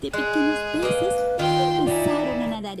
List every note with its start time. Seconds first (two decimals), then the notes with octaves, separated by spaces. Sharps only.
0.13 G#3 G#4 F#6
0.82 A#3 B4 D#5
1.39 D#3 F4 G5 C6
1.87 D#4 E4 D5 G#5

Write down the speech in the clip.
de pequeños peces empezaron a nadar